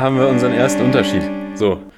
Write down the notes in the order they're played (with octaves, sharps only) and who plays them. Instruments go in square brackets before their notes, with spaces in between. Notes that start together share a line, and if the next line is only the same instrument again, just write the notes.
[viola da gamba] G3 C#4 D4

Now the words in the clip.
haben wir unseren ersten Unterschied. So,